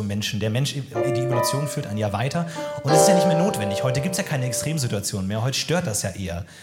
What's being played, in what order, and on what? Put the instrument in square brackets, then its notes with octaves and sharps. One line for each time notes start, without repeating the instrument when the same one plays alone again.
[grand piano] F4 D5 F5
D5 D#5 B5
D4
[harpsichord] G3 C4 D4 E4 A#4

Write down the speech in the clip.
im Menschen? Der Mensch, die Evolution führt ein Jahr weiter und es ist ja nicht mehr notwendig. Heute gibt es ja keine Extremsituation mehr. Heute stört das ja eher.